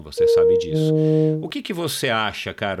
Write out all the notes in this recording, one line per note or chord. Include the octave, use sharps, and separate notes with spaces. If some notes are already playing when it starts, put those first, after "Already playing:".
A#4
D#3